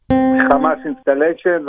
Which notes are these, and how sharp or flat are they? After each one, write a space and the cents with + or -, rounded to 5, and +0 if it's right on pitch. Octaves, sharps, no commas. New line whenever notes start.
C4 +0